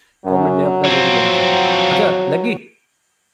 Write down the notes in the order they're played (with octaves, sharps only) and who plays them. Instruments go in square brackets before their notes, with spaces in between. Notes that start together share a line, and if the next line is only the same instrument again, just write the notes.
[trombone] F#2 [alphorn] F#3
[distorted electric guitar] E3 C4 [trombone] F3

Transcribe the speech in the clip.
कमेंट दें अपना जो भी देना चाहता है। अच्छा लगी